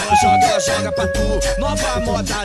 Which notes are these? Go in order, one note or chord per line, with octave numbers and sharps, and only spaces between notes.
G#5
F#5
C#5
C#5
C#5
D#5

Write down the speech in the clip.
ela joga, ela joga pra tu. Nova moda